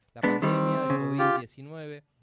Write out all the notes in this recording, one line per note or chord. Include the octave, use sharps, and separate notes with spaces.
G#3 B3 D4
D#3 G3 C4
C#3
F4 G4